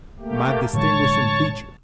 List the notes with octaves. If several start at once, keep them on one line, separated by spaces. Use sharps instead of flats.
A3 A#3 G4
A2 D3 G#3 C#5 A5 C#6